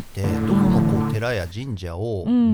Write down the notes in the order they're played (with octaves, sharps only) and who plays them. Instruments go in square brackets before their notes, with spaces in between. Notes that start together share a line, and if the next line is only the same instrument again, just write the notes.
[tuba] A2 [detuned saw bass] D3